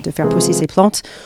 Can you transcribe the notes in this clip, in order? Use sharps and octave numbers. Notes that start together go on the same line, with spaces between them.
C3 E3 G#3 C4 G#4
F3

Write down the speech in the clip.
de faire pousser ces plantes,